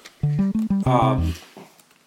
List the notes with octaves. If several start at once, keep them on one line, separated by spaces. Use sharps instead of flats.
D3
G3
A3
G3
C3
C3
E2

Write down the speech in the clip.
Um,